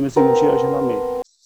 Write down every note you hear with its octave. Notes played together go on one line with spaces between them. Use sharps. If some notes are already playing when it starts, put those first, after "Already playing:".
B3 C4 A#4 A5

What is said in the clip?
mezi muži a ženami eh,